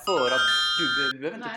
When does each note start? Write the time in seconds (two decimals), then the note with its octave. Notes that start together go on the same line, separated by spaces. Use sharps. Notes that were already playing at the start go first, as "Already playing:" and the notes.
0.07 D#6
0.17 F6
0.27 G6
0.38 F6
0.48 A6